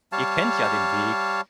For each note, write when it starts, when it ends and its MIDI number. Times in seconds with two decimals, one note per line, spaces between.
0.12 1.41 55
0.12 1.41 73
0.12 1.41 77
0.12 1.41 81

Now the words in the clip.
Ihr kennt ja den Weg,